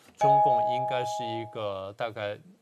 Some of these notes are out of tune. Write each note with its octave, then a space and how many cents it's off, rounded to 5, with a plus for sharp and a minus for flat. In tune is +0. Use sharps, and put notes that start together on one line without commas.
D#5 +25 G#5 +0